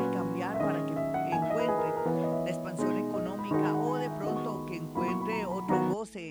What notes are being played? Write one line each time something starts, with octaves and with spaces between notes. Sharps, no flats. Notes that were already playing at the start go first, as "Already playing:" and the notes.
Already playing: A#2 F#3 C#4 F#4 B4
E5
D#3 G#3 C#4 D#5
E5
F#5
E3 A#3 D#4 G#5
E5
D#5
B4
G#4
A#4
B4
A#4
E3 B3 E4 B4
C#5
D#5
E5
B2 G#3 D#4
D#5
D#5
B5
D#3 G#3 D#4 F#4 C#6
B5
F#5
G#5
G#5
E5
D#3 G#3 B3 F#4 D#5
C#6
B5
B2 F#3 A#3 E4 B5
C#6
B5
A#5
B5
D#3 F#3 B3 F#4 A#5